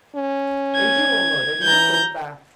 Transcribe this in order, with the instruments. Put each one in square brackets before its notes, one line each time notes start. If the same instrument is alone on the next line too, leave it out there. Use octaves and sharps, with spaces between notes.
[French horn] C#4
[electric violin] G#6
[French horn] E3 [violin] A#5 G6